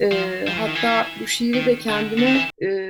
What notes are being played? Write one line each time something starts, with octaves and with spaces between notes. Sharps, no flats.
F3
F3
E3
D#3
E3
D#3
D3
D3
D#3
E3